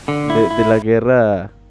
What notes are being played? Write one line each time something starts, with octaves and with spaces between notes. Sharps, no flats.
D3
E4
E4